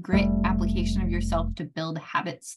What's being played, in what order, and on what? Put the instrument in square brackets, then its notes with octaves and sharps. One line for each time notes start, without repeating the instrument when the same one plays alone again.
[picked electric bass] F1 G2 G3 A3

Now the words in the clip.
grit, application of yourself to build habits